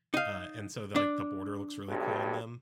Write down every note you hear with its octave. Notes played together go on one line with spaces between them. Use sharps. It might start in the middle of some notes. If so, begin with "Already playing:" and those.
D#4 F5
D4
B1 G2